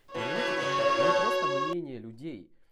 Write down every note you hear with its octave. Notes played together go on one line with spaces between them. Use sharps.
B2 E3 C#5
E3 A3
C#3 F#3
A2
B2